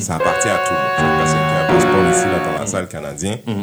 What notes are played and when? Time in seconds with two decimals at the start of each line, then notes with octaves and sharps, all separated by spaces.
0.20 F#4 C5 C#5
0.98 D#2
1.69 A#1 F#3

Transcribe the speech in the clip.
Ça appartient à tout le monde. Chaque personne qui a un passeport ici, là, dans la salle canadienne,